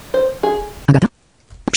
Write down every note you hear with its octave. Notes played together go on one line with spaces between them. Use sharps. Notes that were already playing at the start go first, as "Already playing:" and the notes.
C5
G#4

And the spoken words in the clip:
Agata.